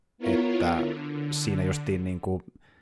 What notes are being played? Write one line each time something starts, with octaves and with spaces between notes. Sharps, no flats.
B3 E4 F4 A#4 C#5
D3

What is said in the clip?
että siinä justiin niin kuin,